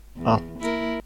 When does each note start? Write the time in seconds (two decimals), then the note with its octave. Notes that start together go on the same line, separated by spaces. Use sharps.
0.16 E2
0.59 A#3 E4 A#4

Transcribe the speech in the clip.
att